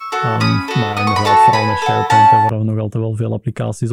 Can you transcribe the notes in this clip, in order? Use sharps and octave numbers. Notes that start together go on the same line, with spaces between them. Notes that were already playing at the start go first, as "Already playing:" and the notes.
Already playing: C#6 E6
F#4 A4
C#4 B5 D#6
F#4 A4
B3 D#6
C#6
B5
F#4 A4 A5 C#6
B3 G#5 B5
F#4 A4
C#4 F#5 A5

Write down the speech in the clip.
Um, maar ja, inderdaad, vooral met SharePoint, hè, waar we nog altijd wel veel applicaties